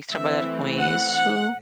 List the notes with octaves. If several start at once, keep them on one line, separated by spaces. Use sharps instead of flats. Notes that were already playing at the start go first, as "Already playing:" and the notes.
E3 A3 C4 E5
F#5
F#5